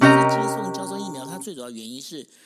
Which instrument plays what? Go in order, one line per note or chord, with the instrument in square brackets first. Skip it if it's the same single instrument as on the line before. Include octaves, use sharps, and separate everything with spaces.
[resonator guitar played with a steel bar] C3 C#4 G4 A#4 D#5 A#5